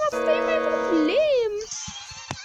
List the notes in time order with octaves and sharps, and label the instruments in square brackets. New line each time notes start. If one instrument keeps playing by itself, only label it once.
[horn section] A#3 E4 A#4 B4 C#5 D#5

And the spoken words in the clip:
Was ist denn mein Problem?